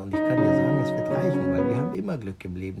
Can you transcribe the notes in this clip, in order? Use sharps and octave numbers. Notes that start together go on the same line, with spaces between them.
D#4
C#3 F#3 D#4
C#3 F#3 C#4
C#4
B3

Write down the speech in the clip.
Und ich kann dir sagen, es wird reichen, weil wir haben immer Glück im Leben.